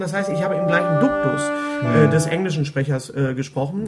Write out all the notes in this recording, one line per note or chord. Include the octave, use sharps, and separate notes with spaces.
G3
D4
E3